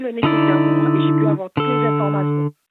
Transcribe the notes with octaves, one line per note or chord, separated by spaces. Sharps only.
D3 D#4 E4 D5
D3 A4